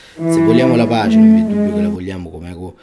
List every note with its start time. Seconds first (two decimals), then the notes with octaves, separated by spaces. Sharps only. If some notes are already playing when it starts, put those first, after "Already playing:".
0.20 E3
1.03 A3
1.51 G#3